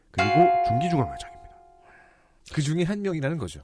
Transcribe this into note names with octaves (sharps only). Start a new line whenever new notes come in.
F4 F#4 G#4 F5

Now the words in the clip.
그리고 중기중앙회장입니다. 그 중에 한 명이라는 거죠.